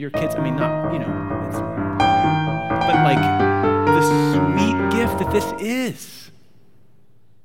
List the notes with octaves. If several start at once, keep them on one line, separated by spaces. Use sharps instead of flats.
A1 D#5
D#3
D#3 D#5
A1
G2
A1
A1
G2
A1 G5
D#3
A1
A1
G5
D#3 F#5
G2 F#5
G2 G4
G2 A4
D3 A#4
D3
F#2
F#2
G3
F#1
F#1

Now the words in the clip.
your kids, I mean, not, you know, it's but like the sweet gift that this is.